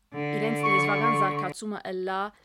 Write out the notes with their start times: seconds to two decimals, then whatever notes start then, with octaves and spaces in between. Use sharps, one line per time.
0.14 D3
0.63 C#6